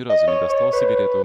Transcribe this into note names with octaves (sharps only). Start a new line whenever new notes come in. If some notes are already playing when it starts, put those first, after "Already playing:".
D#5
C#5
C#5
B4